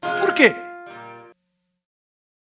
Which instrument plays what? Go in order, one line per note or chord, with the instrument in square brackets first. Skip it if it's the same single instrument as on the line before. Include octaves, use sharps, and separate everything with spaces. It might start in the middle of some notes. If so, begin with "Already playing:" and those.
[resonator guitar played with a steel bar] C3 F3 G#3 F4
A#2 G3